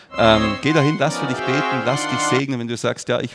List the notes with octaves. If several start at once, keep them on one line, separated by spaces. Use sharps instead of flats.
D2 C4 C#5 D#5 C6 E6
F#5 C6
F3 B3 C#4 D#4 A#4 D5
C4 F#4 G#4 E5 F5 G5
D#3 D4 F4 D5 F#5 C6